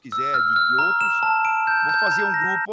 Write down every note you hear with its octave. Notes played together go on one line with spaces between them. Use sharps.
E6
F6
F6
A#5
E7
A5
D7
G6
G6
A#5
A#6